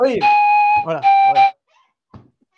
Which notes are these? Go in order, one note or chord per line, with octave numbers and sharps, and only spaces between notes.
G#5
G5
G5